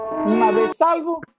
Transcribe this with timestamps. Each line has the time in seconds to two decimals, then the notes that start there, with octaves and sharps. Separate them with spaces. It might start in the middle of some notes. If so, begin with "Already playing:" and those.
Already playing: A3
0.11 D#4 A4
0.28 A3 F#4
0.46 D#4 A4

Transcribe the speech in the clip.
Una vez salvo,